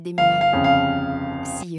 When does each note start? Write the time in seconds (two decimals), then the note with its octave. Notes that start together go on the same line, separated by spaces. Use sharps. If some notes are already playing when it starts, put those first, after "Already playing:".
0.18 G1 F5
0.41 F5
0.53 F2 C#3
0.64 F5